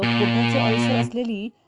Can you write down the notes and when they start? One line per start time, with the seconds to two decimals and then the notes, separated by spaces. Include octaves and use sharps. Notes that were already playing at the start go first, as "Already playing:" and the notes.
0.03 A#2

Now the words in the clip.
पोटाचे अल्सर असलेली